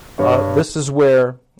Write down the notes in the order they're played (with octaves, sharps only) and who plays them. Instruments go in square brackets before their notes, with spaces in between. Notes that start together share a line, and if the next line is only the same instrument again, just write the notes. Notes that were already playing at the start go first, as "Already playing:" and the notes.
[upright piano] G2 C#5